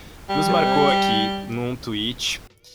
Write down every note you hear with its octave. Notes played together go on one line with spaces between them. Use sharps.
G3